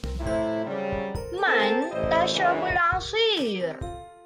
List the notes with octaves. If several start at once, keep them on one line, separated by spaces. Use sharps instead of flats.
A2 C3 E4
C#3 F#3 G3
C4 F4 A4 A#4 A5
A1 E4 C5 D5 D#5
C#2 F#2 A#2 E3